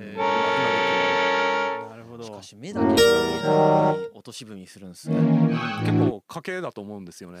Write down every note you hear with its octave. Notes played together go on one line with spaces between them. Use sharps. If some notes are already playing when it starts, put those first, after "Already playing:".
C#4 A4 A#4
F#2 A2 A#3
E2 G3 A#4 D5
D#3 F#3 G3
D#3 E3 A#3 C#4
G5 G#5 C#6 D#6 E6 F#6
A2 E3 D4 F#4